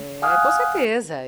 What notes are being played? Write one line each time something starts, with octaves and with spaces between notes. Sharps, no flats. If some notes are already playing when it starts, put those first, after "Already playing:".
F5 F#5 G#5 D#6 F6 F#6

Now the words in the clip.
É, com certeza.